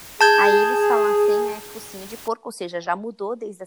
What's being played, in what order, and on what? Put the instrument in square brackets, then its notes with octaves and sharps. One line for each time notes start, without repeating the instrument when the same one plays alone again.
[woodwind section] G#4 [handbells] A5 G6 G#6